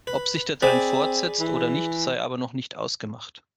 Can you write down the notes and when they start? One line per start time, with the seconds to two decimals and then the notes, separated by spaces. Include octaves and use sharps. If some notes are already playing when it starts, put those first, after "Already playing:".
0.07 B4
0.62 C4 G#4 C5 D5 D#5 B5
1.40 E3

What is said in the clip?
Ob sich der Trend fortsetzt oder nicht, sei aber noch nicht ausgemacht.